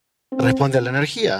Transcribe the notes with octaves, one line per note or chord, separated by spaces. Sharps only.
C4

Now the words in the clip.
responde a la energía.